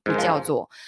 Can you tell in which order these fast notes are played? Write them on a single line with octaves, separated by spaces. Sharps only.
G#2 G#3 D#3 F3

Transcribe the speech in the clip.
不叫做。